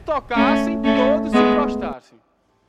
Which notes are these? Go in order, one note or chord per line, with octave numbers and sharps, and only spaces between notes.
A3 C#4
A3 C#4
G#3 B3